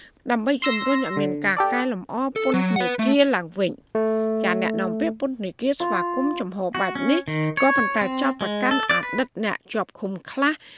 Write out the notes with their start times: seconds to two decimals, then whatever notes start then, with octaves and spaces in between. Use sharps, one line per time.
0.62 C6 E6 A#6
1.17 D3
1.57 G4 A4 D5
2.36 A4
2.54 F#3
2.76 B4 F#5
2.99 A3
3.95 A3
5.80 F4
6.75 F#4
6.95 C#4
7.28 D#3
7.57 C#5
8.01 C4
8.41 G#3
8.71 A4
8.90 D5
9.03 B4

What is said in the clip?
ដើម្បីជំរុញឲ្យមានការកែលម្អពន្ធនាគារឡើងវិញចាអ្នកនាំពាក្យពន្ធនាគារស្វាគមន៍ចំហបែបនេះក៏ប៉ុន្តែចោតប្រកាន់អតីតអ្នកជាប់ឃុំខ្លះ